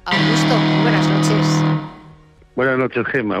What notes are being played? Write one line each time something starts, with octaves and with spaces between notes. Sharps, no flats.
D#3 G3